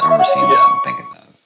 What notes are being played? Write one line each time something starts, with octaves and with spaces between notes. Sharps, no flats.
C#6
E5
F#5
C#5
C#6